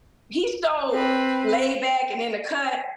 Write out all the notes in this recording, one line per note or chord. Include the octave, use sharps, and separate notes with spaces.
C4 B4